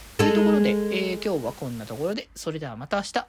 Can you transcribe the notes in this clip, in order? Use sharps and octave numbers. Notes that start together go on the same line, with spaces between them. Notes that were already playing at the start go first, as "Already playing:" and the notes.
G#3 A4